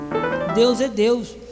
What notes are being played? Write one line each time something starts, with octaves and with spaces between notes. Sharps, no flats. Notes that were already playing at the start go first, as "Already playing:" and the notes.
Already playing: D3
E2 A4
B4
E2 C5
D5
G3 E5
C4